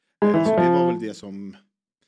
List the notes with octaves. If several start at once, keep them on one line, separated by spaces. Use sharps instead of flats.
G#3
E3
A3
F3